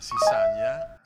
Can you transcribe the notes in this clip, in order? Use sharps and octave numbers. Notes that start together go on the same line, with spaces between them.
C#6
D#6
D#5
G#5
E5